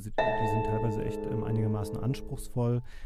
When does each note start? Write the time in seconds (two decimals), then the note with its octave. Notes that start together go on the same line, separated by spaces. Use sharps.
0.18 G#2 A4 E5 A5